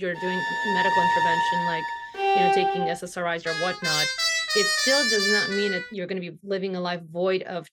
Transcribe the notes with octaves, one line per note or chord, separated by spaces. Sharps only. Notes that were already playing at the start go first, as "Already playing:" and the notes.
A#5 A6
G4
G#4
C5
E5
D#5
D5
D5
B4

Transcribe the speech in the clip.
you're doing medical intervention, like you know, taking SSRIs or whatnot, it still does not mean that you're going to be living a life void of